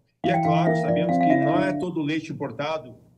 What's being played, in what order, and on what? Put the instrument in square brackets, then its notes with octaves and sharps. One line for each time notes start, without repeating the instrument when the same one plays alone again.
[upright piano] E3 [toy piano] F5
[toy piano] G5
[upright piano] E3 [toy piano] F5
[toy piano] F5
[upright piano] A#3 [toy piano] E5
[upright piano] F3 [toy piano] D5
[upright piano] C4 [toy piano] F5
[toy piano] F5
[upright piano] E4 [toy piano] E5
[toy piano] E5
[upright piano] D3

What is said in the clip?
E é claro, sabemos que não é todo leite importado